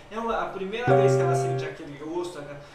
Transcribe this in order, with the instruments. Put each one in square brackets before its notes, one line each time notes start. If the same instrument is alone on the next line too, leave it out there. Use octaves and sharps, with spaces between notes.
[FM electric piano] C3 F5 [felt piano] G4 C#5